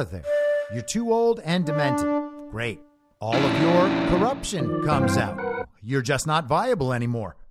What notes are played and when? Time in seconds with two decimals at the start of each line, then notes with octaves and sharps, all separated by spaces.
0.25 D5
1.63 D4
3.33 F3 C#4 D4 E4
4.60 D#3 F3 D5
4.91 G2 E3 C4 C5 F5 G5
5.38 A#4 B4 F#5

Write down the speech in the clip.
of there. You're too old and demented. Great. All of your corruption comes out. You're just not viable anymore.